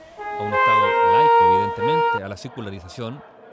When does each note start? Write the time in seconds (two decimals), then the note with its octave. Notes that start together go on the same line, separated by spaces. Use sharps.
0.19 G#4
0.51 C5
0.83 A#4
1.78 A#4